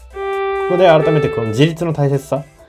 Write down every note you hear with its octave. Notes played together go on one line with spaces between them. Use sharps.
G4
A4